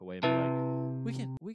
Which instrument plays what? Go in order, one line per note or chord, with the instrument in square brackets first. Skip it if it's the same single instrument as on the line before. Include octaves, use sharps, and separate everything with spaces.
[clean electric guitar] C3 [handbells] E4 B4 E5 A5